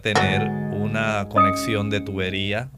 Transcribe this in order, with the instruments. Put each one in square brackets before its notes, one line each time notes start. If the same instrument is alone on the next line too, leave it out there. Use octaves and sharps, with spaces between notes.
[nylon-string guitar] G#2 G#3 G#5 [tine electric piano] D3 A6 [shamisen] F#3 B3 F#4
[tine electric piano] C#4 C#7 [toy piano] D#5 D#6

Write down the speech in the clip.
tener una conexión de tubería